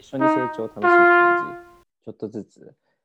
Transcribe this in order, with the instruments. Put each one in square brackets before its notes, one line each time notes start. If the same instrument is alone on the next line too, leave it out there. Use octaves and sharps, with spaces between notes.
[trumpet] D#4
F4